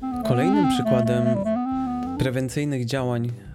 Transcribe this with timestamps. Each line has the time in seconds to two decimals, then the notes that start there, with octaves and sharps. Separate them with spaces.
0.02 C4
0.12 B3
0.23 A3
0.33 B3
0.43 C4
0.53 D4
0.64 C4
0.74 B3
0.85 A3
1.05 A3
1.25 A3
1.35 G3
1.45 A3
1.56 B3
1.66 C4
1.87 B3
2.07 C4
2.17 D4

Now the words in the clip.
Kolejnym przykładem prewencyjnych działań